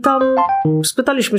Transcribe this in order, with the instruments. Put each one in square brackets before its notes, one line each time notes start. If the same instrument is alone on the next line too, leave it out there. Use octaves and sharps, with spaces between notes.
[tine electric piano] D#6
C5
F5 A5 C6
G5
D#3